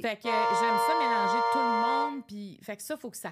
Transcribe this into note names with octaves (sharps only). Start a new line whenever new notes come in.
A#4 D5 F5 C6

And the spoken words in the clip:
Fait que j'aime ça mélanger tout le monde puis fait que ça faut que ça